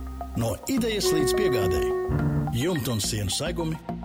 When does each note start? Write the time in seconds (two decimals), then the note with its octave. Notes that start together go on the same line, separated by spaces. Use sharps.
1.03 F#4
2.09 D#2 D3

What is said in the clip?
No idejas līdz piegādēji. Jumta un sienu segumi,